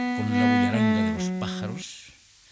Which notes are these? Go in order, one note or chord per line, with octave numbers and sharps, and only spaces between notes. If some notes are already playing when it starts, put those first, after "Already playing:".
Already playing: B3
B3
A3
F#3